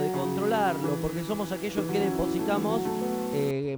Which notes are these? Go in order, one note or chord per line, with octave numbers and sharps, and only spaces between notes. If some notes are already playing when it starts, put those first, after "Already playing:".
Already playing: F#3
C#3
E3
E3
F#3
C#4
E4
A3
E3
F#3
A3
B3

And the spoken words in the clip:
de controlarlo, porque somos aquellos que depositamos eh,